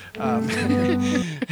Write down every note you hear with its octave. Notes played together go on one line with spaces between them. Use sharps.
G2 A3
G2 B3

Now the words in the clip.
um,